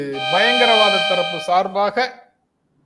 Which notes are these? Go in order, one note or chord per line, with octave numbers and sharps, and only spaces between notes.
D#5 G5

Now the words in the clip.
பயங்கரவாத தரப்பு சார்பாக